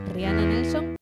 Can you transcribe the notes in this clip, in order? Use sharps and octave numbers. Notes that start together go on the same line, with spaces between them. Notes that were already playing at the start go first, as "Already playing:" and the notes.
Already playing: G2
E2